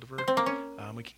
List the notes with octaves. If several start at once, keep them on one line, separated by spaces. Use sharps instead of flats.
C5
C4
A#3
C#4